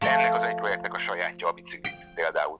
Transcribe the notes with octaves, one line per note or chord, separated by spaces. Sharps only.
F3 A3 G5
G5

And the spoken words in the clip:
Ennek az egy projektnek a sajátja a bicikli például.